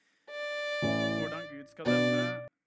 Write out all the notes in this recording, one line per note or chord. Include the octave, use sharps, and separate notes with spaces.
D5
A1 A2 E3
B2 B3 D4 D5